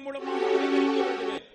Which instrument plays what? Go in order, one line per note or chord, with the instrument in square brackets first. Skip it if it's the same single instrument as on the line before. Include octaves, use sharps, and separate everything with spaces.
[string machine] C#4 F#4 G4 A4 C#5